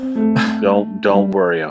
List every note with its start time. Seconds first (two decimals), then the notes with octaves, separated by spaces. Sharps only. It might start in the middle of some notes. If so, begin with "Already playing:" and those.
Already playing: C4
0.16 A3
1.10 G3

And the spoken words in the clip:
don't don't worry.